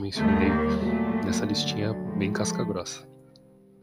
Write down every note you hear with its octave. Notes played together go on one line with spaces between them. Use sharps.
D#2 D#3 G3 A3
A#3
A#2 F#3 A3
D2 D3 F#3
A2 F3 G#3
A3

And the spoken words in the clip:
mencionei nessa listinha bem casca grossa.